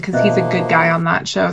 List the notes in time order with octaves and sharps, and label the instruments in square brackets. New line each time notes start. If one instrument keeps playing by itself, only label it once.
[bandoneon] G2 F3 A#3 [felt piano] B2 [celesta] D#5 E5 F#6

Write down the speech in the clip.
because he's a good guy on that show.